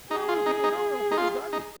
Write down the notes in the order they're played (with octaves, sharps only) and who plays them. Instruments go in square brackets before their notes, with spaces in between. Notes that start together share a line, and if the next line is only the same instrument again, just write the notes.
[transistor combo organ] D#4 [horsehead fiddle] G#4
[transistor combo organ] F4
D#4
D#4
D#4
F4
D#4